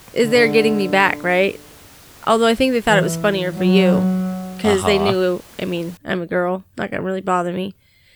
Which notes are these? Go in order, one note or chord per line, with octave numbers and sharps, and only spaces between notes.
D3
E3
F#3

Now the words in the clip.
is they're getting me back, right? Although I think they thought it was funnier for you because they Uh-huh. knew. I mean, I'm a girl, not gonna really bother me.